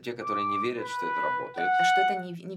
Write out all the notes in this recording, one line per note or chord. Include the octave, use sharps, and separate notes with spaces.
D6
B4
F#5